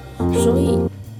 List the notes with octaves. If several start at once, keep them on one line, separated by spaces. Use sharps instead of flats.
F2
F3 A#3 G4 A#4
F2
F3 A#3 G4 A#4